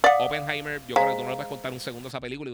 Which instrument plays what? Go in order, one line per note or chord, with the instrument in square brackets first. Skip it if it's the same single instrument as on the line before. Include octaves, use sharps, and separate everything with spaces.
[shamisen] D5 F#5 [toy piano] F5 D6 D#6
[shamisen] G#3 [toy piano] C5 F5 A#5